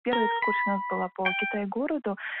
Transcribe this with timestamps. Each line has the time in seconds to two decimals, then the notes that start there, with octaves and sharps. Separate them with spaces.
0.13 A#4
0.42 B5
1.26 G5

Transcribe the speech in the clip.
Первая экскурсия у нас была по Китай-городу,